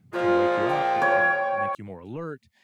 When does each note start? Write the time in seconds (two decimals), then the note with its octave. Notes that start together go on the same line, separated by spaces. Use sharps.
0.13 A#2 F3 G#3 F4
0.69 G5
1.02 C#5